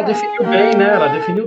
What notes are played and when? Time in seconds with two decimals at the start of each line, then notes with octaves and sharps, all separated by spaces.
0.11 G#4
0.44 A#3 G4
0.90 A4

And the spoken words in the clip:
é... definiu bem, né? Ela definiu